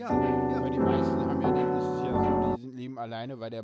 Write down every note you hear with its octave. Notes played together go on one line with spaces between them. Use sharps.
E2 C3 F#3 B3 D4
F#2 E3 A3 C4 G4
D3 F#3 B3 F#4
F#1 F#2 F#3 A3 D4